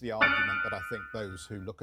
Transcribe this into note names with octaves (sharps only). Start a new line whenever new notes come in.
D#6 F6 F#6 A6 C#7 D7